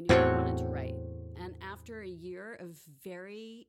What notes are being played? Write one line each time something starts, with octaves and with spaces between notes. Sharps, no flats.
E2 A2 C4 F#4 C#5